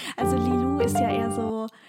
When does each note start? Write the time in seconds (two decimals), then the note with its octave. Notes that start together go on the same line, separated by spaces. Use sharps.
0.21 F2 D3 G4
0.51 G4
0.80 G2 D3 A#4
0.95 F5
1.10 G4